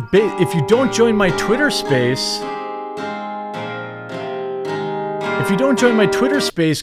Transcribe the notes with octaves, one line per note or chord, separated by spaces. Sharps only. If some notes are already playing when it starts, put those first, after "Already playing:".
Already playing: A#3
G3 D4 G#4
A#2 G3 D4
G#3 C4 G4 A#4
G#3 D#4 G#4
G#3 C4 G4
G#3 C4 F4 C5
A#2 F3 C4 D#4 A#4
C3 F3 C4
D#3 G#3 D#4
G3 A#3 F4 C5
G3 A#3 D#4 G4 C5
A#3 D#4 G4